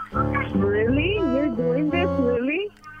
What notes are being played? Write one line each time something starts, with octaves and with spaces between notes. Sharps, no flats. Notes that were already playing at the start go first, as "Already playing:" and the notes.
D2 A2
D2 G2
B1 G2
E4
E3
F2 C#4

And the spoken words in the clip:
Really? You're doing this? Really?